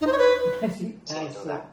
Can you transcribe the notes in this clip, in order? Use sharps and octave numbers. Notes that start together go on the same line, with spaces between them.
D#4
C5
C#5
B4